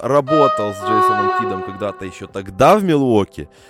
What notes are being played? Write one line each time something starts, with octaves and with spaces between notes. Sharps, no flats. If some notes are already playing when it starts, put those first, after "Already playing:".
D#5
F#4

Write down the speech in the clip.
работал с Джейсоном Кидом когда-то еще тогда в Милуоке,